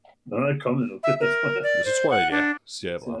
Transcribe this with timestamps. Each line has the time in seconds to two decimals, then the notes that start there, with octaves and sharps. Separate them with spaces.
1.03 E5
1.21 A#4
1.63 D5
1.85 C5
2.11 F#5
2.31 D4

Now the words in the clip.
Den er ikke kommet endnu, tror jeg. Men så tror jeg ja, siger jeg bare.